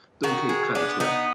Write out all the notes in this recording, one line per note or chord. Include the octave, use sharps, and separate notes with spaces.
D#3 F#4
G#3
B3 D4
B3 D#4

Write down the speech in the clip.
都可以看得出来。